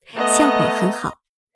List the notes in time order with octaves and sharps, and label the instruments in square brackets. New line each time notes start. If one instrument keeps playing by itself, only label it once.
[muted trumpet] A3 [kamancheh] B3 [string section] D#5 A#5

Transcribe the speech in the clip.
效果很好。